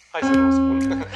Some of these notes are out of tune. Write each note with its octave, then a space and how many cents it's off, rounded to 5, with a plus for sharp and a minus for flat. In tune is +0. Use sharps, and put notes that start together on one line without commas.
C#4 -45